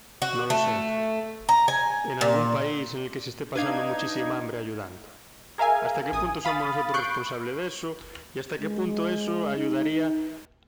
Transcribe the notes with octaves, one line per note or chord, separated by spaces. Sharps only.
F#4
A3
A#5
G#5
A#2
D4 D#4 B4 F5 G#6
G#4 A#4 E5 F5 G#5
A1 G#5 D#6
F5 B5 D#6 A6
C#6 F#6 G6 C7 D7
G#3
D#4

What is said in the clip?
no lo sé, en algún país en el que se esté pasando muchísima hambre ayudando. ¿Hasta qué punto somos nosotros responsables de eso? ¿Y hasta qué punto eso ayudaría